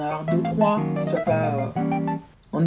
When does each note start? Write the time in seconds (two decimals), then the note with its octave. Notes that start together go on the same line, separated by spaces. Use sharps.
0.11 C#5
0.28 E3 A3 C4 E5
0.45 F5
0.61 A5
0.77 D#3 F#3 A#3 C#4
0.96 D5
1.07 D#5
1.17 E5
1.26 A#2 F3 G#3 F5
1.43 F5
1.58 F5
1.76 E3 G3 A#3 C#4 F#5
1.92 G5
2.08 A5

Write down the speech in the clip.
en avoir deux, trois qui soient pas euh, en